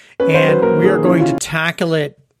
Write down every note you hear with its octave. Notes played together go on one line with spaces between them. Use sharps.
C#4 B4
C5
F#3
B4
A#3 A#4
D#3 G#4
C#4 E4
F4